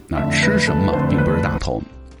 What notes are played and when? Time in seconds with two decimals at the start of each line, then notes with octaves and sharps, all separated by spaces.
0.17 F2 D3 A3 E5
0.43 B4
0.67 A4
0.93 F2 D3 A3 C5
1.18 B4